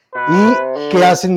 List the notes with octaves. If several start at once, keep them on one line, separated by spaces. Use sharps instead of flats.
B2 B4
C3
D3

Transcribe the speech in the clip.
¿Y qué hacen?